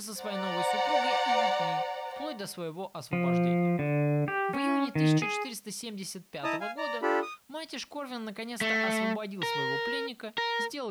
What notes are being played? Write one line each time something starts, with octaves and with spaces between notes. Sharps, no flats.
C5 D5 F#5 A#5
F3
D3
G4
C#4
D#3
G#4
E4 D#5 A5 A#5 D#6
F5 G#5
D5 A#5
D4 F4 G4 A4 B5
D#6
A3
A#4
A#4